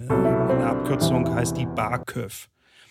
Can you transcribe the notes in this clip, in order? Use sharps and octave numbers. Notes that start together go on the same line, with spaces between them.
C2 B2 F#3 A4
E4
E4
C4
D4
D4
E1 E2 C3 E3 E4
E4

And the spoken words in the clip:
Äh, in der Abkürzung heißt die BAKÖV.